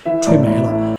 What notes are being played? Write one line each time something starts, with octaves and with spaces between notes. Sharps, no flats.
E3 E5
A1 D5
A1 E4
A2 E4